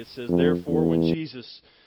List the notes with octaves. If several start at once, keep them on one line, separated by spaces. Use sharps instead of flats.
F2
E2